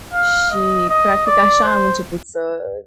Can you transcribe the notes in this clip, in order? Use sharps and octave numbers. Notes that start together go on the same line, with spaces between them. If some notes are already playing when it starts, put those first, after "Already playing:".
F5
D#5
D#5
D5
C5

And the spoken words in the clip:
și practic așa am început să,